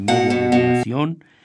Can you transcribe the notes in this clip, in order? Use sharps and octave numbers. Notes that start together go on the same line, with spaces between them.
B2 F#5
B2
B2